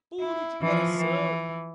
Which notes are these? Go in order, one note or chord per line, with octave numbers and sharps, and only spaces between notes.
E4
E3 F3
E3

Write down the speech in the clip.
puro de coração?